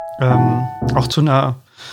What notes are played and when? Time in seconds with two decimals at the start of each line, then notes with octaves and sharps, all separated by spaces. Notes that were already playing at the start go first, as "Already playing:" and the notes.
Already playing: E5 G#5
0.30 G#2 E3 F#5 A5
0.82 C#2 B2